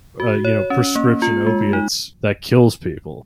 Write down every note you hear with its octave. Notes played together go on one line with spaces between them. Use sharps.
F#4
C#5
C#4
A#3
F4
G#3
D#4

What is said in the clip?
uh, you know prescription opiates that kills people.